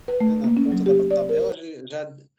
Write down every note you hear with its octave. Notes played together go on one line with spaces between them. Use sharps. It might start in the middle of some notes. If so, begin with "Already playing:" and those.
B4
A3
A#3
C#4
F#3
G4
D5
A#4